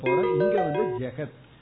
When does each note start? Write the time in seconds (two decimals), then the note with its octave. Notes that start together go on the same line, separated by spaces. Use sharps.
0.06 F#4
0.23 A#4
0.40 D5
0.58 F#5
0.74 F#4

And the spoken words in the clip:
போறோம். இங்க வந்து ஜெகத்.